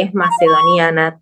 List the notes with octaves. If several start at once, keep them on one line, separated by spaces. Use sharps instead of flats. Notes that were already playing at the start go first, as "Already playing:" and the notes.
C#6
A#5
F5
C#6